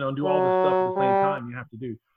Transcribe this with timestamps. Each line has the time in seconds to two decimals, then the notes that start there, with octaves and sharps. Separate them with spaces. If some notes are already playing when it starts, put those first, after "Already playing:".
0.24 F#3
0.96 G3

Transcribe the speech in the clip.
know, and do all this stuff at the same time you have to do.